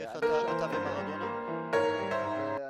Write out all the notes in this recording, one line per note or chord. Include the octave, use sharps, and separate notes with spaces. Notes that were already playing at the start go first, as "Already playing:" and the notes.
A#3 A#4
E3 C5
G2 C5
G3
A#3
E3
G#2 A#4 C#5
G3
C5 E5
G#2